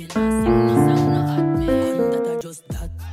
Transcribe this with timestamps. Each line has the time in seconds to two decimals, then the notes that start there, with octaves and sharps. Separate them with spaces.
0.16 A3
0.46 A#2
0.76 D3
1.07 D3
1.37 E4
1.68 C4
1.99 A#3